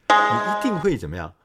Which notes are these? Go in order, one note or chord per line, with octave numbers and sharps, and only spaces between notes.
G#3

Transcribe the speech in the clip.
你一定会怎么样？